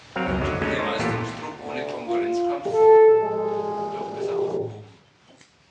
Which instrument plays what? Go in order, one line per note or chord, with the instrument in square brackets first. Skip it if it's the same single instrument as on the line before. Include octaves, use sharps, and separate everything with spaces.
[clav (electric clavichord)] F#3 C4 A#4 F5
C#2 F#2
F#2 D3 F#3 G#3
G#3 A3 C#4 D#4
D#4 A4 C5 C#5
A#2 E3 A3 B3 F4 G4
[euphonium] D2
F4
A4
G#3